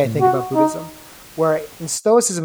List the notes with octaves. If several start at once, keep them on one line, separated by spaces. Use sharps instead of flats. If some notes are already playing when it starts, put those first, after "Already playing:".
F#4
D#4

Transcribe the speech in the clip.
I mm-hmm. think about Buddhism. Where in Stoicism